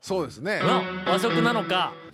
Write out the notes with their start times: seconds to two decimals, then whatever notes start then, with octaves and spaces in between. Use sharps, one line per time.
0.61 F#3
1.07 F#3
1.30 E3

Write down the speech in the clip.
そうですね。の和食なのか、